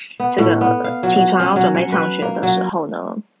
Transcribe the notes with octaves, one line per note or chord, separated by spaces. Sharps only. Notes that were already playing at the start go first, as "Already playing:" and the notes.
B3
A2
B3
F5
F#3
F#3
C#4
F#3
C#5
B4
A#3
F#3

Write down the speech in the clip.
这个起床要准备上学的时候呢，